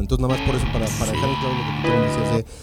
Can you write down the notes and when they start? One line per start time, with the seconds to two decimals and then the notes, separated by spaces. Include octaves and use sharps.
0.30 C#4 A4
0.55 D2 G#2
1.15 D2 B5
1.84 E4 B4 D#5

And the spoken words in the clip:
Entonces, nada más por eso, para, para Sí. dejar en claro lo que tú también decías de